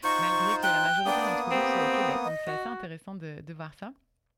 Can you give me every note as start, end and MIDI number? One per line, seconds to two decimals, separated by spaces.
0.04 0.86 63
0.04 0.86 65
0.04 0.86 72
0.04 0.55 85
0.63 1.26 79
0.63 0.99 90
1.05 2.28 58
1.05 2.28 59
1.05 1.40 62
1.05 2.28 87
1.51 2.20 60
1.51 2.14 67
2.25 2.62 75
2.47 2.85 66